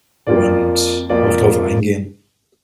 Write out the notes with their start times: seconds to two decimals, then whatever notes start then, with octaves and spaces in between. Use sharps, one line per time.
0.27 F2 F3 A#3 F4 D5
1.10 F2 F3 A#3 F4 D5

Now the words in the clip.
und auch darauf eingehen.